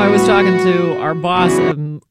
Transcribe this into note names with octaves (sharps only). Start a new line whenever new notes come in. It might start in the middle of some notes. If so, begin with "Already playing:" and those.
Already playing: A2 E3 G3 B3 F#4
F#2 C#3 E3 B3 D4 F#4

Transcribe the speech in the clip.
I was talking to our boss um,